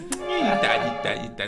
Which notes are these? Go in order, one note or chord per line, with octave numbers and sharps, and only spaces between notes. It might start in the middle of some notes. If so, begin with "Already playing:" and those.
G#4 D5 F5